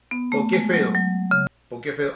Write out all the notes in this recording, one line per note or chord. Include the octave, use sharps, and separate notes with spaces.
B3
A3
G#3
F#3
F#3
C#3